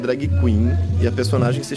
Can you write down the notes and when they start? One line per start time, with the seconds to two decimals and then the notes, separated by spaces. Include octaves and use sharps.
0.24 F2
0.89 F2
1.05 G2
1.22 G#2
1.38 C3